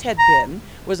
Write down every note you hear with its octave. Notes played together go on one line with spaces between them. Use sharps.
A#5